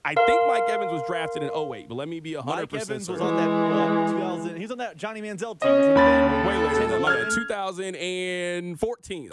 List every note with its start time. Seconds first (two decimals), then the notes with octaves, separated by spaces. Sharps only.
0.16 A#4 F5 C6
3.16 E3 G#3
5.62 C#4 D#5
5.95 D#2 B5 A6
6.30 A4
7.07 F6 G#6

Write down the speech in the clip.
I think Mike Evans was drafted in 08, but let me be 100% Mike Evans certain. was on that what 2000. He's on that Johnny Manziel team, which would have been way later 10, than that. My bad. 2014.